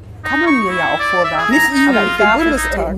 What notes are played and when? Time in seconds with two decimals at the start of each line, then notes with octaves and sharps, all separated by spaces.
0.24 D#4
0.46 C#6
0.69 E4
0.99 D5
1.24 E5
1.37 G#4
1.51 A#5
1.73 D#4
1.92 F4
2.18 F5
2.39 E4
2.57 D#4